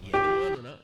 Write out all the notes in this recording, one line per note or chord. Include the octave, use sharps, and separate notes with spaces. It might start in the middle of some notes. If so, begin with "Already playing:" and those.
G4